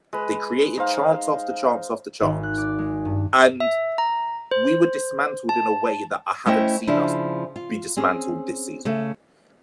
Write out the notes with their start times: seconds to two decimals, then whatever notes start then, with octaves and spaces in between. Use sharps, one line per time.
0.13 G#3 B4
0.77 D#4 C5 F5
2.21 G#1
2.43 F#6
2.58 D5
2.79 G#3
3.05 G2
3.60 E5
3.98 A#5
4.51 C5
5.49 A5
6.46 A3 C#4 E4 C5 D#5 G5
6.87 C#3 F3 D4 E4
7.56 F4
7.97 C4 C#4 G#4
8.85 C#3 A3